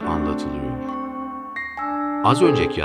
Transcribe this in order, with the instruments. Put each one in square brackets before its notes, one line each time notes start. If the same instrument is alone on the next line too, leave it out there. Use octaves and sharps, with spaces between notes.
[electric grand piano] A3 D4 F#4 [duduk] C4
[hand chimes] C#6
[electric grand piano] A#6 C7
[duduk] D4 [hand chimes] G#5 E6
[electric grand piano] C4 G#4 [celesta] A4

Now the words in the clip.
anlatılıyor. Az önceki